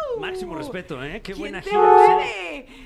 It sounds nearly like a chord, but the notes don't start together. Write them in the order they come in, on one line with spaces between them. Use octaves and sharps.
G#4 F#4 A4